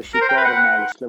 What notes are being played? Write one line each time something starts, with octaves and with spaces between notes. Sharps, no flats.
A#4
C5
G5
B4
F#5